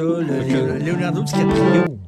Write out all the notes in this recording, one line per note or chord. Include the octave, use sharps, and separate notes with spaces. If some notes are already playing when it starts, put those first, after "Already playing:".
Already playing: E4
F3
C3
C3
A3
D3
D3
E3 G3
A3
A2
G3
F3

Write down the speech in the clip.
Le, que- Leonardo DiCaprio.